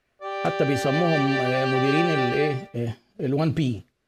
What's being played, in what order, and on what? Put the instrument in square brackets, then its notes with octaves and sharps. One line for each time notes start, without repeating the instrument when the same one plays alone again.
[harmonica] G4 D5